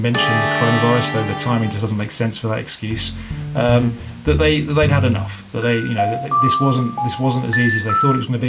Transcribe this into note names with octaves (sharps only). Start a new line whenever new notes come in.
D3 A3 G4 G#4 D5
F1
D3
A#2
E2
D#2
F2
G2
F#6
F5
D6
G#5
G#5
A6
E6